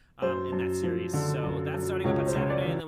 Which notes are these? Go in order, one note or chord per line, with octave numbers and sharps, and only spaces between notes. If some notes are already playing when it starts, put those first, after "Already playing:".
F#2 C5
F#2
F3
D3
F#2
F#2
C#2 C#5
C5
C#2 C#5
D5
E3